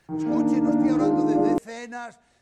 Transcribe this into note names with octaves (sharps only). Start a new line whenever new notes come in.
D#3
A#3 D4
D#3
A#3 D4
D#3
G#3 D4 F4
D#3
G#3 D4 F4